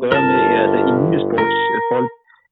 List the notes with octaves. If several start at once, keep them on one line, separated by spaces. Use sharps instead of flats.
G1 A#4 A5
A#4